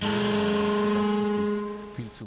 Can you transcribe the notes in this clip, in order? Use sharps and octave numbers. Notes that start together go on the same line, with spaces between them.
G#3 A4